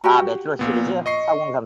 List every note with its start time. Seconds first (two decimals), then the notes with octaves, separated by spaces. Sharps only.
0.04 F#4 G4 G5
0.59 A#1 A#2 B3
1.06 D#5 C#6 C7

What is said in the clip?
아 메트로 시리즈? 4033?